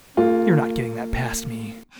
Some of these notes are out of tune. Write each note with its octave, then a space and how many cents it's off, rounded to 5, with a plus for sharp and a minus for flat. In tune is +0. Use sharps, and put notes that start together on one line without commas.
A#3 -40 F4 +0 G#4 +0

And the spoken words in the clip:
You're not getting that past me,